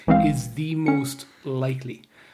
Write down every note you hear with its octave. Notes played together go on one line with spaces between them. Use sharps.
G1 E3 G#3 C4 F5
C#4 C#7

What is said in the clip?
is the most likely.